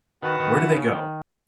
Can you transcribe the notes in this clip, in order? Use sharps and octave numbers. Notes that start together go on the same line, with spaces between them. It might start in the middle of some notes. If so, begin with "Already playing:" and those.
D#3 F#4 B4 F#5 A5
D#3
E3
C#3
D#3